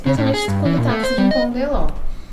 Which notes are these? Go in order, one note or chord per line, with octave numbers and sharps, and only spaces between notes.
C#3
A2
G#4
G2
E3
A#2
A3
C5
G3
D#5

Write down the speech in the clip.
Principalmente quando trata-se de um pão de ló.